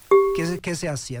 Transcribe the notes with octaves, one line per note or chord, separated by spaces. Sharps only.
G4